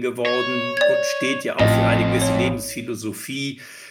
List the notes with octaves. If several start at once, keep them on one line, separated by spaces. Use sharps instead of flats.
C#5
D5 G#6
A1 F2 D#5
C#5